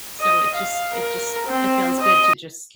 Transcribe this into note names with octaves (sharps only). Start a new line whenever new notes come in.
D#5
F5
A#4
C4
D#5